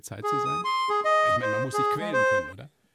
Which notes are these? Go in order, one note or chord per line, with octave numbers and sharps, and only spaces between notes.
G#4
D#6
C6
G#4
D#5
C5
G#4
G#3
C5